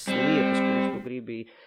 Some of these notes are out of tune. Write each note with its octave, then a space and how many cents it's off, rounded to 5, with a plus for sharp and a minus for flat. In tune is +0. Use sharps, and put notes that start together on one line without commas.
G3 +35 C4 +0